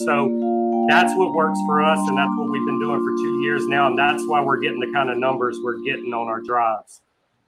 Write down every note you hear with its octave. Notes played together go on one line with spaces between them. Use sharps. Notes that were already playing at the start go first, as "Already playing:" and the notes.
Already playing: A#3 F4 D5
A#3
F4 F5
A#3 G5
F5
G5
D4 A#5
A#5
G3 G5
G3 A#5
D4 C6
A#5
C6
A#3 D6
C6
F4
D6
F4
F4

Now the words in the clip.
So that's what works for us, and that's what we've been doing for two years now, and that's why we're getting the kind of numbers we're getting on our drives.